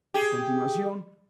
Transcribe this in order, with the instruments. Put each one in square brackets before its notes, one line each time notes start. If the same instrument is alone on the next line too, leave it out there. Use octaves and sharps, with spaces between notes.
[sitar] G4 G#4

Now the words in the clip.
A continuación,